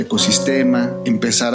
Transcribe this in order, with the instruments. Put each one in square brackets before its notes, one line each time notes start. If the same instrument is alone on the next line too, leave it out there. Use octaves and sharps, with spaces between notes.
[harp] C3 F#3 C#4